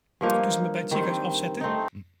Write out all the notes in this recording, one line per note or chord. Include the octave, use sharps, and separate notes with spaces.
G2 F3 A#3 D#4
D#3 G3 C4
A3 C4 D#4